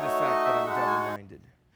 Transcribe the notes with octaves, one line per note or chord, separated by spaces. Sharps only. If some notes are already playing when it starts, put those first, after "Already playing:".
Already playing: A3 D#4 F#4 C#5
D#5
E5
G#3 D#4 F#4 F#5
A5
G#5
F#5